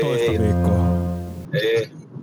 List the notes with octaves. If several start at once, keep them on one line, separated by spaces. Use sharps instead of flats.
F2 F3